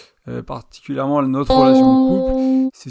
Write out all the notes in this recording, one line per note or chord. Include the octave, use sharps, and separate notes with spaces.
C4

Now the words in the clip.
euh, particulièrement notre relation de couple, c'est